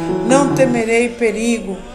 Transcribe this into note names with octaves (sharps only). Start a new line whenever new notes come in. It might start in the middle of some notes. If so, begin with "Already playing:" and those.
Already playing: E3
F#3
E3
D3